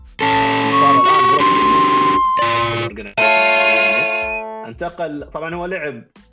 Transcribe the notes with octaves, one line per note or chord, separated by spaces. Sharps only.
C#4 A4 A5
C#6
F#4 G4
D4 F#4 G4 C6
F4 D5
A3 F4 C#5 F5 D#7